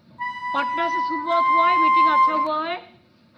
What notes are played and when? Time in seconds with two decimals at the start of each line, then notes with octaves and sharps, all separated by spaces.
0.21 B5
1.28 C6